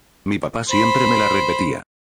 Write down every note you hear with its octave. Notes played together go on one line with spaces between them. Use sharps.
C5 B5